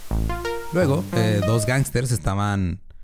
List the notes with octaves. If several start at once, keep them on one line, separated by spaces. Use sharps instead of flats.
A1
F4
A#4
G2
F3
D#5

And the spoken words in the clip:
Luego, eh, dos gángsters estaban